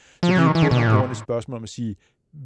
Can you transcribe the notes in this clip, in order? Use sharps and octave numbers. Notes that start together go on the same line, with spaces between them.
F3
F#3
E3
D#3
E3
D#3
B2
A#2
A2
G#2